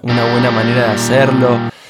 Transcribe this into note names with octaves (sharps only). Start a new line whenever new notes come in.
A#2 G3